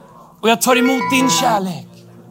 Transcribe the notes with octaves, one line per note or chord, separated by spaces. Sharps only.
A#4
C#7
B5
E3
G5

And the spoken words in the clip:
Och jag tar emot din kärlek.